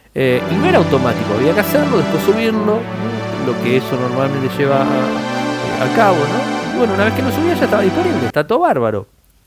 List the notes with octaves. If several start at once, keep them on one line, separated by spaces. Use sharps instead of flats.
F#2 E3 G3 D4 D5
E5
A2 F#3 A3
D5
B2 A3 D4 C5
G5
F#5
G2 F#3 B3 E4 G5
F#5